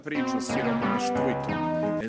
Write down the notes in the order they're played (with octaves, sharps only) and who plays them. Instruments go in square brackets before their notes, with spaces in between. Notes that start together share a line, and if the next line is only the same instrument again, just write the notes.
[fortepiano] B2 [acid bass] C4
[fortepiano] C#2 [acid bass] A#3
[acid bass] B3
A#3
[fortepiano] G3 [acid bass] B3
[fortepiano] C#2
[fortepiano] E2 [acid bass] D#4
[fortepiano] G#3